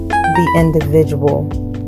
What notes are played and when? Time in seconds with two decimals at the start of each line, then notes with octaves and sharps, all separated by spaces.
0.13 G#5
0.24 G5
0.35 A#5
0.47 B5